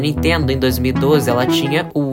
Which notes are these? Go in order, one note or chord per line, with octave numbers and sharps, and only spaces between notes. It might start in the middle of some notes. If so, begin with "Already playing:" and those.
Already playing: B2
E2
B2
E2
E3 C#4
B3
G#2
C#4
F#4
E3 E4
G#4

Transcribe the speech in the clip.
Nintendo em 2012 ela tinha o